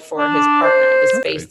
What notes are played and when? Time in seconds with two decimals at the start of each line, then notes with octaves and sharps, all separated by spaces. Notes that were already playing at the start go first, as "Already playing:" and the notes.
0.18 D4
0.63 C5